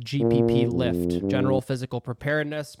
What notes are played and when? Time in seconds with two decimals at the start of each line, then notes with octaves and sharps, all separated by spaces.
0.20 A#2
0.71 F2
1.21 G2